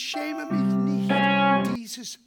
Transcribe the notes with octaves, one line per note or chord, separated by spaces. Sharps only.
E5 G5 C#6
C3 G3 G4
C#4 E4 C5
F2 G4 A#5